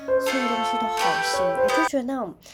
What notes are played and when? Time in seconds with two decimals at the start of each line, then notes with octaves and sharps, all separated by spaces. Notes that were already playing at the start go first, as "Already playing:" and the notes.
Already playing: C#4 D#5
0.08 C5
0.26 A3 D4 F4 A4
0.97 A3 D4 G4 B4
1.33 C#5
1.57 C5
1.68 B3 E4 G4